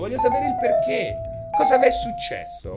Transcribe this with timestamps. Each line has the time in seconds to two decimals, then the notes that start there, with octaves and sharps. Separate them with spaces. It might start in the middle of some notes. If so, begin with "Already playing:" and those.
0.19 A5
0.32 G5
0.45 F#5
0.58 F5
0.66 D#5
0.72 E5
1.54 G#5
1.62 G5
1.72 F#5
1.81 F5